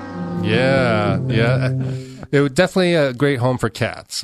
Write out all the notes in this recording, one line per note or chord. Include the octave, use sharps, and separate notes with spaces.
F3
C3